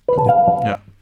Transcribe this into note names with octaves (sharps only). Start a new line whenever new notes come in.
B4
A5
F5